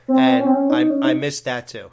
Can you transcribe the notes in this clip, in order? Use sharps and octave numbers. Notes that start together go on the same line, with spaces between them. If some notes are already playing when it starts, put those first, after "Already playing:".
C4
C#4
C4
C#4
D#4
C#4
D#4